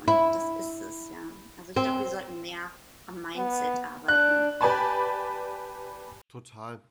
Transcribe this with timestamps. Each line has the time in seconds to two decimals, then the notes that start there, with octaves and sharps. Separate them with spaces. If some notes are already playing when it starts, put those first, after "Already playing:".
0.08 E4
1.76 C4
3.36 B3
4.08 D4 F#6
4.61 G4 B4 D5 G#5 A5 B5